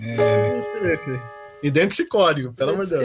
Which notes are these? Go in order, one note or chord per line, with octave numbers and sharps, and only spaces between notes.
G#4 D5